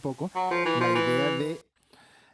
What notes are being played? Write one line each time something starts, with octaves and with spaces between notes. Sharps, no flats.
F#3
F3
E3
F3
E3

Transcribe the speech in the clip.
poco, la idea de,